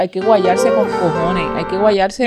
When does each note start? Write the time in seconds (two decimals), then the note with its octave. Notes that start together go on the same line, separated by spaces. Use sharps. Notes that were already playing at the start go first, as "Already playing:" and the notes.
0.21 A#2 G4
0.44 A#4
0.52 G3
0.68 A#4
0.84 C2
0.92 A4
1.15 C2 C5
1.47 A#2
1.78 G3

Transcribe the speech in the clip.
Hay que guayarse con cojones, hay que guayarse,